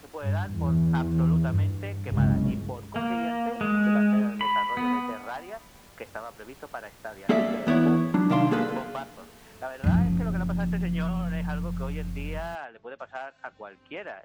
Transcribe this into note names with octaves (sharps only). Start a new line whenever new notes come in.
G2
E2
G2
G1 C2 F#2 C#3 G#3
A#3
G#3
B5
B3
A#3 G#4 A4 D5 E5
E2 B3 E4 C#5
F#3 D4
C2 D#3 D4 F5 C6
A#3 G#4 A4 B4 F5
F#1 F3